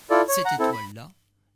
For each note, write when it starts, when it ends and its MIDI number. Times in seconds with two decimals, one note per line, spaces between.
0.10 0.21 64
0.10 0.21 65
0.10 0.21 69
0.10 0.21 74
0.28 0.42 73
0.45 0.55 78
0.45 0.55 82
0.59 0.70 60
0.59 0.70 64
0.59 0.70 69
0.73 0.85 83